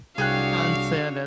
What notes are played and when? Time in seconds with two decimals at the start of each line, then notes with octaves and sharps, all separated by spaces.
0.18 C2 D4 F#4 G#4 C#5 F5 G5 F#6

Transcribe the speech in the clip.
Jag kan inte säga det.